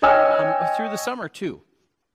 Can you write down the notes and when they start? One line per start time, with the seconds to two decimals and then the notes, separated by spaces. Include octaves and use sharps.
0.02 C#5 D#5 G5 G#5 E6 F6